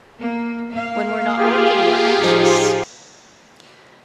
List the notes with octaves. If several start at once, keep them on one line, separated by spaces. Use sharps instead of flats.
A#3
A#3 F5
F4 G4 G#4
A2 F3 D#4